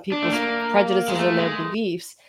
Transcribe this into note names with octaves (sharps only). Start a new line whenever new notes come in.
D4
A3
A#3
G#3
A3
G#3